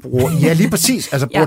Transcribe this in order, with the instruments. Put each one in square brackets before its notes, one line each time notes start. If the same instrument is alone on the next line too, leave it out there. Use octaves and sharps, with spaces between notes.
[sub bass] A#2
G2
D#3
E3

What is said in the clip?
bruger, ja lige præcis, altså bruger Ja.